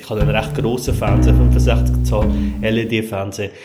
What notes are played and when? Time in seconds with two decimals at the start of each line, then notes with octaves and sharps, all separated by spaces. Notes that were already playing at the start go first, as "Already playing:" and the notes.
0.20 D3
0.87 G2 B2
1.07 B1 B3
2.21 G#3 D4